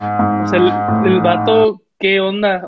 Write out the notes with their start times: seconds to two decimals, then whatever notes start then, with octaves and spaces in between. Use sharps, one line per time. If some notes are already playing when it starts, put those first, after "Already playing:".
Already playing: G#2
0.19 G#2
0.88 A2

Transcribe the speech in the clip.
O sea, el, el vato, ¿qué onda?